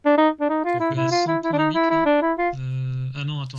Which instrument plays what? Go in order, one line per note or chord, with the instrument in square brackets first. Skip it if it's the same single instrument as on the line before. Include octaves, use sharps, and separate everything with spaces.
[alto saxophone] D4
D#4
D4
D#4
F4
E4
E4
F4
E4
E4
D4
D#4
E4
E4
D4
E4
F4